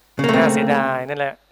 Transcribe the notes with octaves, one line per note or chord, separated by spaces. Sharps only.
C#3 A3 A#3 C4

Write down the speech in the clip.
น่าเสียดายนั่นแหละ